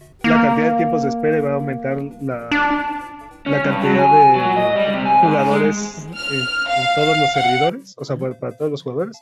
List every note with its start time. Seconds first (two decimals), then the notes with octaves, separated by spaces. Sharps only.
0.24 A#3
2.51 D4
3.46 C#4
3.64 G2
3.83 F#3
3.99 G#5
4.35 F#3
4.56 D#5
4.76 G3
4.93 C3
5.05 G#5
5.22 G#2
5.50 G#3
6.17 F6
6.69 F5
7.01 F5
7.36 F#5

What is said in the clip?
la cantidad de tiempos de espera y va a aumentar la, la cantidad de De jugadores. en, en todos los servidores, o sea, para, para todos los jugadores.